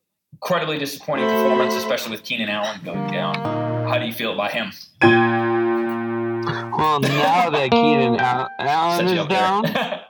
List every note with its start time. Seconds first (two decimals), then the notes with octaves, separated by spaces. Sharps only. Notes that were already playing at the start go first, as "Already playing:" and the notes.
1.15 A3 F#4 A4 C5 E5 B5
2.94 D3 G3 A#3
3.45 A#2 D#4
5.01 A#2 G5 G#6 D#7
7.72 A#3
8.19 G5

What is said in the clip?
incredibly disappointing performance, especially with Keenan Allen going down. How do you feel about him? Well, now that Keenan Allen is down,